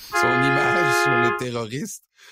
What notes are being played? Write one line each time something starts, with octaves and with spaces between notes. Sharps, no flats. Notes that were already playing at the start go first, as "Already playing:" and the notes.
F4 G#4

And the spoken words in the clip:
son image sur les terroristes.